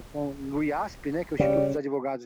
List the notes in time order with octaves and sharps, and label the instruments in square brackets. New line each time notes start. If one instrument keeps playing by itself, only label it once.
[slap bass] C#3 [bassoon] G3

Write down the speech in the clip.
com, no IASP, né, que é o Instituto dos Advogados